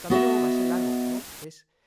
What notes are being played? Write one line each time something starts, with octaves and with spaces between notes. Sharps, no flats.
B3 F#4 D#5 E5